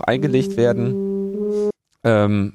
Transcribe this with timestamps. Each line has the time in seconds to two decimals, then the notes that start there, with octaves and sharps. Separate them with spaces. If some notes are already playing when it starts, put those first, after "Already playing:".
0.14 G3
0.55 G3
1.34 G#3